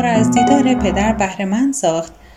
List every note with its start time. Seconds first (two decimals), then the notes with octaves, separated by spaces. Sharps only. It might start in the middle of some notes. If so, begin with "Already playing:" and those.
Already playing: F2
0.15 B2
0.36 F#5
0.47 G#3
0.78 C2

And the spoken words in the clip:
را از دیدار پدر بهرهمند ساخت.